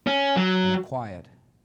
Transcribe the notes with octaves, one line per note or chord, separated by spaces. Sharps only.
C#4
F#3